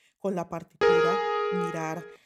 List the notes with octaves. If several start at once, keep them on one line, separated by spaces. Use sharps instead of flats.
G#4 A#4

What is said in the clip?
con la partitura, mirar